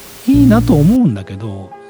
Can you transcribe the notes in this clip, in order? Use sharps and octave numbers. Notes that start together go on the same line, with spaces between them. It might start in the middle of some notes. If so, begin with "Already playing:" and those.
A#1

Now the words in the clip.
いいなと思うんだけど、